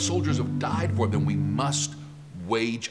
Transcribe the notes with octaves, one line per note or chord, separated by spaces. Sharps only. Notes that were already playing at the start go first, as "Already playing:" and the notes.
Already playing: G2 D4
D3 B3
G2 A3
D3